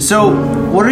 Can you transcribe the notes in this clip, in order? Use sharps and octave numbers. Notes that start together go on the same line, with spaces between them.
F1 A2 D3 A3 A#3 C#4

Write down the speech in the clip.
So, what are